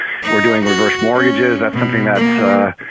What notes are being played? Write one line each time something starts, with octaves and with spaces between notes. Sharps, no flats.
D#4
F#4
C#4
B2
A#3